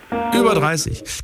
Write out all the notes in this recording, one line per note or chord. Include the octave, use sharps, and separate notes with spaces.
A#3
G3